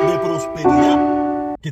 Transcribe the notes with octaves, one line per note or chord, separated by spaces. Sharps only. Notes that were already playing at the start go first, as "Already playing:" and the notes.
Already playing: E4 G4
D4 F#4